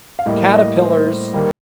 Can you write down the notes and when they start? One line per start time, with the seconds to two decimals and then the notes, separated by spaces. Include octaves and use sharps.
0.19 F5
0.26 A2 G3 A#3 D#5
0.53 D#5
0.80 C5
1.33 D#3 G3 A#3